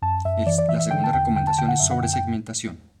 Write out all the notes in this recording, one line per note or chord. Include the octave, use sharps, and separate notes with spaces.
F#2 A5
F#2 E5
E3 D5
D5
E3 E5
E5
D3 G5
A5
E2 G5
D3 G5
A5
D3 G5
F#5
F#2 E5
F#5
F#2 G5
G5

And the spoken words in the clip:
la segunda recomendación es sobre segmentación.